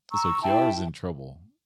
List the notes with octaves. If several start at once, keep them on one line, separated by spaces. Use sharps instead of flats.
A#5 C#6 E6
E4 E5 G5 A5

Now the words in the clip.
so Kiara's in trouble.